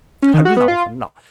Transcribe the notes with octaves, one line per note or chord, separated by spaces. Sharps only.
C#4
D#3
F#4
B3
F4